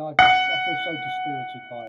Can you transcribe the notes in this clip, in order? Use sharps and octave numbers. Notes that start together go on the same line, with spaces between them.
F#5